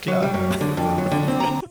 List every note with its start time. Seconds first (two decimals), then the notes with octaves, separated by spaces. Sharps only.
0.08 F#3
0.23 G3
0.34 F#2
0.61 D3
0.77 F2
0.98 F#3
1.11 D3
1.28 C4
1.40 A#5